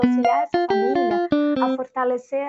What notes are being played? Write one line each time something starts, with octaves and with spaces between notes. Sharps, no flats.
B3
F5
F4
G4
F4
F4
D4
C4